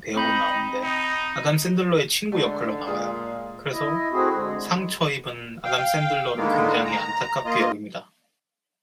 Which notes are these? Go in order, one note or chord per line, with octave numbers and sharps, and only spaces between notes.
C4 D#4 B5 G6
D#4
D3 G#3 A3
A#2 G#3 F4 G#4
E4 D#5
A3 C4 E4 F#4 G#4
D3 G#3
F5 G5
D3 D#3 G#3 A#3 B3
A#5
A#3 F4 D#5